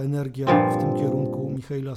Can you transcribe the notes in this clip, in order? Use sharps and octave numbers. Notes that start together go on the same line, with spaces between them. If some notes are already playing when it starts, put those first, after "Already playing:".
G2 A#2 F3 C4